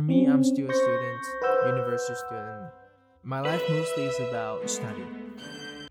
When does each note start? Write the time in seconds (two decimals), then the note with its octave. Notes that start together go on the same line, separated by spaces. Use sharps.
0.09 C4 C#4
0.69 C5 C#6 G6 A#6
1.42 B4 C5 F#5 E6 G6
3.45 B4 E5 E6
4.60 G#3 A3 B3
5.39 D3 G6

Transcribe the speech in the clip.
me, I'm still a student, university student. My life mostly is about study.